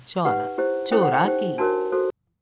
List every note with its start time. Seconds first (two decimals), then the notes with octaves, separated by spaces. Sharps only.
0.25 D#4 G4 B4 F#5
0.58 E4 G4 C5
0.91 C#4 E4 A4 C5 G5
1.03 F#5
1.13 G5
1.25 D#4 G4 C5
1.58 D4 F#4 A#4 C#5 A5
1.92 F#4 A4 C5